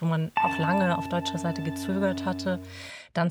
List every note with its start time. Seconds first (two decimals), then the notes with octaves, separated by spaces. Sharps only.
0.37 F#2 A5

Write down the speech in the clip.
wo man auch lange auf deutscher Seite gezögert hatte. Dann